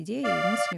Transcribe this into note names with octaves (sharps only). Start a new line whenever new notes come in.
D5 F5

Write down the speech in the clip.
идеи и мысли